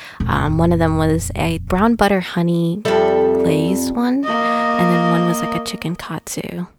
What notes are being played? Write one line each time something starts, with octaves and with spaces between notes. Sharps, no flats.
D#1 F2
F2 G3 A4 D5 E5
A#3 D#5